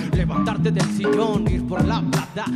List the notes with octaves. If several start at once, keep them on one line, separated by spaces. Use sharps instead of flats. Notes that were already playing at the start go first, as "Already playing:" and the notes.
Already playing: D3 B3
F3 G#3 D4
E3 B3 D4 G#4
E3 A3 D4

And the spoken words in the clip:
Levantarte del sillón, ir por la plata.